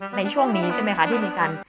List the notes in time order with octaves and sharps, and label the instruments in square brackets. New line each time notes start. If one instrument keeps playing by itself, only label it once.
[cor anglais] G3
B3
D4
E4
G4
E4
D4
B3
D4
B3
D4
G3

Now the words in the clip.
ในช่วงนี้ใช่ไหมคะที่มีการ